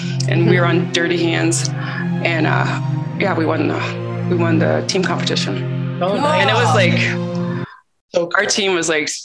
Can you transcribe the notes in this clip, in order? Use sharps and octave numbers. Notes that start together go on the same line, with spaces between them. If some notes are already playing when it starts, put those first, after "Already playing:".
Already playing: C3 F3
C3 F3 F#4
C3 D#3 G#4
F#5
C3 F3 G#5
C3 D#3 A#5
A#2 F3
A#2 F3 C#6
C6
A#2 F3 D#5
C3 F3 D#5
C3 F3
A#2 F3 C#5
A#2 F3 C5
C3 F3 D#5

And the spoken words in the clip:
and we Mhm. were on Dirty Hands, and uh yeah, we won the we won the team competition, Oh, Cool. nice. and it was like So our team was like